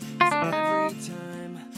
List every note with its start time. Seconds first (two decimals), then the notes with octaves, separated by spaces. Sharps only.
0.21 F4
0.31 D4
0.42 E3
0.53 D#4